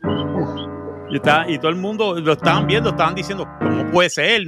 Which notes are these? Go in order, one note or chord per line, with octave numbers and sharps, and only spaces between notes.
F#2 D3 G#3 B3 D4
B2 F#3 B3
D2 D3 F3
G#2 D#3 A#3 D#4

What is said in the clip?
Y, está, y todo el mundo lo estaban viendo, estaban diciendo, ¿cómo puede ser?